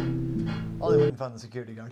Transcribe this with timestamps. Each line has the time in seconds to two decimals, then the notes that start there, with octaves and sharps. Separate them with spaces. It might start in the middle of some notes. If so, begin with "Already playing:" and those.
Already playing: E2 C3 E3
0.35 A2 E3
0.86 C3 E3 A4